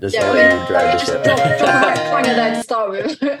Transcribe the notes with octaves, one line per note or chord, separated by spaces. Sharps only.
F4
D#5
C4
D#5
C4 F5
C#3
D#5
C#3 F5
D#5
F5
F4 G5
D#3
F5
A#3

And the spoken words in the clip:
Just yeah, you drive the ship. Drop, drop a right clanger there to start with.